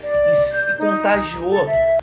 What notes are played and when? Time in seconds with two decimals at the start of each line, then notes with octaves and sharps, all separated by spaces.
0.03 D5
0.50 G6
0.78 D#4
1.49 A4
1.66 E5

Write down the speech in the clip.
e, e contagiou